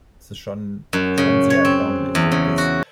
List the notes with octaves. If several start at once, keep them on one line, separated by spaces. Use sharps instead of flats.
F#2
C#3
C#5
C4
E2
C#3
F#4